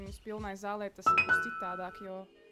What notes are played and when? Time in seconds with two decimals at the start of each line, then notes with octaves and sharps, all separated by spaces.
1.06 E6
1.18 D#7
1.29 F#6